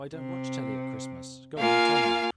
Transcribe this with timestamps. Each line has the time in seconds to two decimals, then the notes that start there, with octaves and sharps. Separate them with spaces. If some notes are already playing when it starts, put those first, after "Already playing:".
0.15 C3
1.57 A#3 F4 F5 G#5